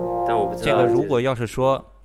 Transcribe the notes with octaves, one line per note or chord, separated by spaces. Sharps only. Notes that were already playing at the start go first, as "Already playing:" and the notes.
Already playing: A#2 F3
A#2 F3 F4